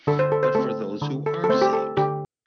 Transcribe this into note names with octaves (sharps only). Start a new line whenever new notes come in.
D3 A4
C5
A4
C5
A3 C4 A4
D3
A4
A4
A3 C4 C5
G4
A4
D3 G4